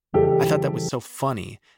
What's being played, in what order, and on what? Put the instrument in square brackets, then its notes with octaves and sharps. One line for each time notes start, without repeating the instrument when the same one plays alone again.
[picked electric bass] F2 C#3 E3 G3 [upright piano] G4 A4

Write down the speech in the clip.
I thought that was so funny.